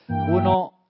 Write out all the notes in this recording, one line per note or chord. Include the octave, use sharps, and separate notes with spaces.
G2 E3 A#3 G5
E5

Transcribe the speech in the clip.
uno